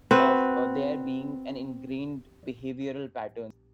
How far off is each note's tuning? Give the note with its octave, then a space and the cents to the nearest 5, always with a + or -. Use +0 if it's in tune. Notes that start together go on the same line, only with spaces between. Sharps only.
C4 +0 F#4 +0 B4 +0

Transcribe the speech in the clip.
of uh, there being an ingrained behavioral pattern